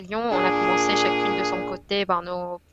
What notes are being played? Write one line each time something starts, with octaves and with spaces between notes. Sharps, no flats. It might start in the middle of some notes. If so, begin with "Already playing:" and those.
A#2 D4 G#4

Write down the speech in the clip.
Lyon, on a commencé chacune de son côté ben, nos